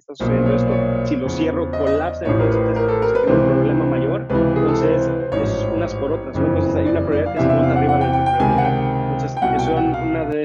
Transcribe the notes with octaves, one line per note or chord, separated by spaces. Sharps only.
B1 A#2 F3 C5
C#5
D5
C#5
E2 C#3 F3
D#5
D5
D#5
A1 A2 F3 C#5
A#4
B4
A#4
A4
A#4
B4
C#2 C3 E3 C5
C#2 C3 E3 B4
G#4
A4
C5
C5
B4
C5
A1 G#2 F3 C#5
F#1 F2 C#3 E3
D5
D5
F5
E2 C3 E3 E5
E5
F5
F#5
F#5
G5
G5
G5
C#2 C3 D#3 G#5
F#5
G5
G5
C2 B2 F#5
G5
F#5
F5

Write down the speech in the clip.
está sucediendo esto, si lo cierro colapsa, entonces se genera un problema mayor. Entonces, es unas por otras, ¿no? Entonces hay una prioridad que se monta arriba de tu prioridad. Entonces, son una de